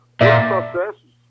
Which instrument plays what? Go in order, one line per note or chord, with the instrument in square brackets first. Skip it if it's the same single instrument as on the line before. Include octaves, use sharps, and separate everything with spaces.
[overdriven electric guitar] A#2 [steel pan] D5 E5